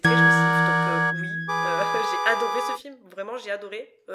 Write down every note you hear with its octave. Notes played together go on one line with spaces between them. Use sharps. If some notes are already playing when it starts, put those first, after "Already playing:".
E3 A#4 D5 F#5 G#6
G#4 B4 D6